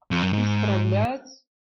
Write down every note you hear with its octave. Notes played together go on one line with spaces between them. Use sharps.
F2
F#2
G#2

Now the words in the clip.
исправлять,